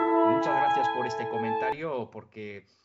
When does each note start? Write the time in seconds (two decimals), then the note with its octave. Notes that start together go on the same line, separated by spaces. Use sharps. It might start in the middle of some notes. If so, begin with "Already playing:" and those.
Already playing: E4 A4 E5
0.15 B5
0.40 G#5
1.33 G#5
1.42 A5